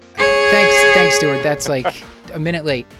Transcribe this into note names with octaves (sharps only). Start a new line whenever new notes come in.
G#4 C#5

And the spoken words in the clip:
thanks, thanks, Stuart. That's like a minute late.